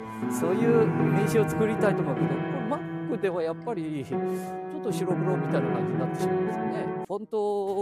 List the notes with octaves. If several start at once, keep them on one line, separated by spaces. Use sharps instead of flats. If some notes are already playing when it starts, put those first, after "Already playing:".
Already playing: A2
B2
C#3
D#3
E3
D#3
D#3
E3
F#3
E3
F#3
E3
D#3
C#3
E3
F#3
E3
F#3
A3